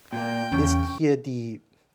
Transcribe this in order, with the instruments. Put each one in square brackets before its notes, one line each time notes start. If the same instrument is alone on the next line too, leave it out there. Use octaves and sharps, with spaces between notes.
[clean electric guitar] A#2 A#3 [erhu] G5
[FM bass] E2 [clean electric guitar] C#3 [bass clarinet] C#4